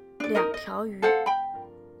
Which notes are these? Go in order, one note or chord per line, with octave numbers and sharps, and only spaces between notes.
D4 D5
D#4 A#4 D#5
D#5
A4 C5 F5 F#5
G5 B5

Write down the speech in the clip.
两条鱼。”